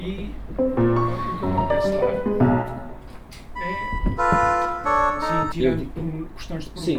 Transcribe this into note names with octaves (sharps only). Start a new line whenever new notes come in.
C4
A#2
C#6
F#2
A#5
D5
G3
B4
G#3
B1
B5
F4 A4 B4
D4 A4 C#5
D#4 A4 A#5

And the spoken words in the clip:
E ah, o que acontece lá é. Sim, tirando por questões de Sim.